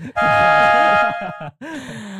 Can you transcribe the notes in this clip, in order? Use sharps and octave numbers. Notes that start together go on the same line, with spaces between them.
D#5 F5 G#5